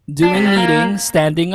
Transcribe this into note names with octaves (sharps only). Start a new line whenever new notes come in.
D4
C3
G3
A#3